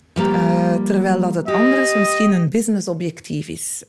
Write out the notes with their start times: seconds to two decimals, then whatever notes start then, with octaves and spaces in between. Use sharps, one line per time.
0.16 F3 G3 A#3
1.48 G4 D#5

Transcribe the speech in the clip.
Uh, terwijl dat het anders misschien een businessobjectief is.